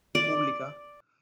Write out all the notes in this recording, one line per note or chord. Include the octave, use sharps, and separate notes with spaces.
D5